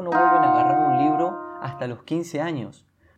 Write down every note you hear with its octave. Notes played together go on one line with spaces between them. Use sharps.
D#4 F4 F#5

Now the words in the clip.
no vuelven a agarrar un libro hasta los 15 años.